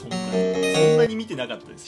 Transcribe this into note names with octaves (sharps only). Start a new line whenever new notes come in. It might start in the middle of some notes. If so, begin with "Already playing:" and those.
F#3
F#2
F#2
D#5
D#3 C#5 F#5